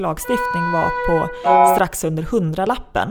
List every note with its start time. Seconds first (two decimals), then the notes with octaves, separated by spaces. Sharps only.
0.25 B4
1.44 F#3 F5 G#5 B5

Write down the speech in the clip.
lagstiftning var på strax under hundralappen.